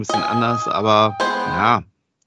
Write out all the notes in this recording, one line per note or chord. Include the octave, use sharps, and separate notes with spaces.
D#5 G#5 D#6
G5
G#3 B3 C5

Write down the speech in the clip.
bisschen anders, aber ja